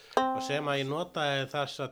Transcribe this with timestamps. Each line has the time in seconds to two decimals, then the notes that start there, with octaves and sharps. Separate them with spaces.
0.17 C4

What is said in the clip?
og sem að ég notaði þessa